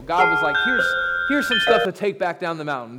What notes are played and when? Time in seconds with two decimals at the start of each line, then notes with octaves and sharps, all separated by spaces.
0.18 G#4 F#5 A5 F6
0.55 F#6 G6
0.79 C5
1.51 A6 D#7 G7
1.67 A#4 D5 F5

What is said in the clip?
God was like, here's, here's some stuff to take back down the mountain.